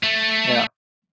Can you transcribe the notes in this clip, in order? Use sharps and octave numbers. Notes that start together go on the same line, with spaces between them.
A3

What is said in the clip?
Ja,